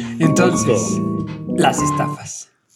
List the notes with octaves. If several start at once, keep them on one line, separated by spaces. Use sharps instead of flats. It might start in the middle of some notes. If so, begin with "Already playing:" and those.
Already playing: A#2
G3 C4 D#4 C#6
A2 C#6
E3 G3 A#3
D#3
F#3 B3 D#4
D3 C6